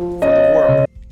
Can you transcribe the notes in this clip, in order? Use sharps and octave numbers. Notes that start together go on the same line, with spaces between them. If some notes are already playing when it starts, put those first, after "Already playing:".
Already playing: F3
C#4 D#5
C#3